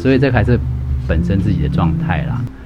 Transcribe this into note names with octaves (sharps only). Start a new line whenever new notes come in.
C3
D2
B2
C#2
F3
C#3
E3
C#3
A#2